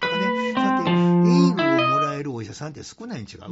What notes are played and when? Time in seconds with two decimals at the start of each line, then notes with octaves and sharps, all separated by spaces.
0.03 B4
0.57 C4
0.87 F3
1.59 E4
1.79 D#5